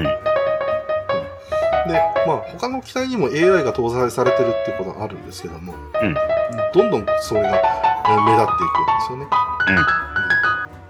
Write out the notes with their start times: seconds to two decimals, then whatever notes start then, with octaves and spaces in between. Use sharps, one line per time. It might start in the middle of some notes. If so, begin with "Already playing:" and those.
0.05 D#5
0.26 D#5
0.36 C#5
0.47 D#5
0.61 C#5
0.68 D#5
0.89 D#5
1.09 C#5
1.52 D#5
1.62 E5
1.73 D#5 F#5
1.94 E5 G#5
2.16 C#5 E5
3.42 D#5
4.26 C#5 E5
5.94 D#5
6.16 D#5
6.29 E5
6.37 D#5
6.58 D#5
6.79 D#5
7.07 D#5
7.35 E5
7.44 F#5
7.53 C#5 E5
7.63 F#5 A5
7.84 F#5 A5
8.05 G#5 B5
8.17 C#6
8.26 G#5 B5
8.48 D#6
8.62 C#6
8.75 B5
8.88 A5 C#6
9.32 B5 D#6
9.60 F#6
9.67 G#6
9.77 D#6 F#6
9.87 E6 G#6
10.16 F#6
10.30 G#6
10.43 D#6 F#6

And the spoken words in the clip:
うん。で、まあ、他の機体にも AI が搭載されてるってことがあるんですけども、うん。どんどんそれがえー目立っていくんですよね。うん。